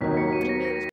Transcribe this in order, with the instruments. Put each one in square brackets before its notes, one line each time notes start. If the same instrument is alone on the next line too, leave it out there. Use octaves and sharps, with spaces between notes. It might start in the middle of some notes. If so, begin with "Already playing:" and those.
[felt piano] D#2 D#3 F#3 A#3 D#4 [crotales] B6
[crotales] B6 C#7
C#7 D#7
A#6
A#6